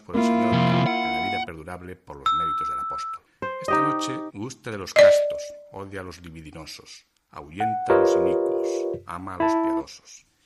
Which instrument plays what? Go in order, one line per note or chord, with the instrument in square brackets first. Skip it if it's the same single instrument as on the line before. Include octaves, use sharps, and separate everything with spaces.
[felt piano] A#3 [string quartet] E4 F4
[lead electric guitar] C3 F3
F#5
[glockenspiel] E6
[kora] C5
D#4 G4 D#5
[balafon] D5 D#5
[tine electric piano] F#5
F4 G4 A#4 B4 C#5 D#5
E4 A5